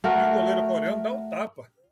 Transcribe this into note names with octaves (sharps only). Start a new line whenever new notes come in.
A3 F#4 A#4